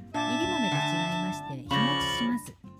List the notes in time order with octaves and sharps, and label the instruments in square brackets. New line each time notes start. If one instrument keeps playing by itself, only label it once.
[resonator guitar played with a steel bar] A#2 [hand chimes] D4 [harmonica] E5 [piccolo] A5
[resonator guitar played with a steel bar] D3 G#5
[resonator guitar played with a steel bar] C#3 F3 C#4 [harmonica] D5 C#6 [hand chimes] B5 A#6 [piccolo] F#7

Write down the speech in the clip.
入り豆と違いまして日持ちします。